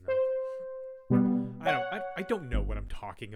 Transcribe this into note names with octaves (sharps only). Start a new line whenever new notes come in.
C5
B2 G3 B3
C#5 F#5
G1